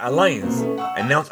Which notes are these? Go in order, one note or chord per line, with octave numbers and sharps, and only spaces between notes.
C#4
B2 A#3 C4
A3 B3 C#4
F#5 C#6 E6
G5 E6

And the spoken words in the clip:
alliance, announced